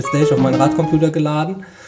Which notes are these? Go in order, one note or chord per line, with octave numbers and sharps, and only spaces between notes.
C#5 C#6 D#6 C#7
A4
B2 E3 F#3 C4
D#4
G#5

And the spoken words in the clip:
Stage, auf meinen Radcomputer geladen